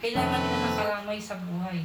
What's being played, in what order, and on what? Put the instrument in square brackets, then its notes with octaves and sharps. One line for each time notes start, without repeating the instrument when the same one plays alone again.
[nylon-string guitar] F2 C3 D#3 [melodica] A3 C4 A4 [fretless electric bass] C#4 [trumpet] B4